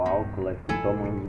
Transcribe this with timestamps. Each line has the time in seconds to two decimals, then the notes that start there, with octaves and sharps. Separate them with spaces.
0.06 G2 D#3 B3
0.69 D#2 F3 A3 E4 A4 G#5
0.82 G2 A#2